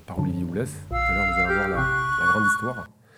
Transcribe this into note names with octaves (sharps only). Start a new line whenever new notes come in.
F#2 D3
A#1 F5 E6
G4 F6 G6
A1 C3 C#6 F#6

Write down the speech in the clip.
Olivier Houlès. Tout à l'heure, vous allez voir la, grande histoire.